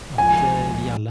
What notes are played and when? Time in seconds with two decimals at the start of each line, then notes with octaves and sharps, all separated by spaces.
0.18 C#2 C3 F3 G#5